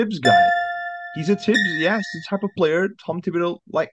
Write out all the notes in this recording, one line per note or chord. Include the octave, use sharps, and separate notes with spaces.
F5 A6
A6 A#6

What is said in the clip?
a Thibs guy. He's a Thibs. yes, the type of player Tom Thibodeau like.